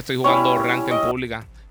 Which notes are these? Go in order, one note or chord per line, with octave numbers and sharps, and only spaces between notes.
G3 C#4 E4 C#5
D#5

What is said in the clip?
estoy jugando ranked en pública.